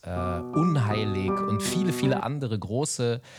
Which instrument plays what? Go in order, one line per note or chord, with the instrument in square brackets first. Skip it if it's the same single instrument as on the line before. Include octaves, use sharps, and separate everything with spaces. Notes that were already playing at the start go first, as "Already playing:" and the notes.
[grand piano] B2 D6
G3 D6
B2 D#6
G3 D6
B2
G3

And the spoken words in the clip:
äh, Unheilig und viele, viele andere große